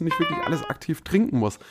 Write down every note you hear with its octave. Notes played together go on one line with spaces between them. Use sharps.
C5
D5
F4
B4
G#4